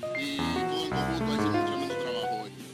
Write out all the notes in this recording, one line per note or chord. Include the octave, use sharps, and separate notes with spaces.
D#5
C7
E2
F#4
C2
A3
G#2
F4
B4
F#5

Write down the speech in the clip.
y todo en conjunto hicimos un tremendo trabajo hoy.